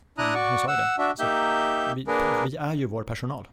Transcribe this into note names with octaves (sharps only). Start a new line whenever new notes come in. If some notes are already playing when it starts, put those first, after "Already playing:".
D4 E4 A#5 D#6 F#6
F#4 D5 C#6
F#5 E6
D4 F#4 E5
A#3 D#4 G4 E5 G6
A#3 D4 G#4 A#4 B4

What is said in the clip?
hon, hon sa ju det. Alltså, vi, vi är ju vår personal.